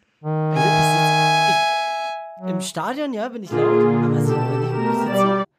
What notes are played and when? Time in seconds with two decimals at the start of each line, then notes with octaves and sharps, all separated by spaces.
0.24 D#3
0.57 E5 G#5
2.40 F#3
3.51 A#2 D3 A#3 F4 G#4
4.26 B2 G4 A4 E7
4.74 A3 A#4
5.09 G3 D5